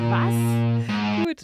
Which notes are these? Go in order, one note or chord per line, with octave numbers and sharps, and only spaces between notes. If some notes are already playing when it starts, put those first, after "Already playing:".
Already playing: A#2
G#2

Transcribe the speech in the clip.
Was? Gut.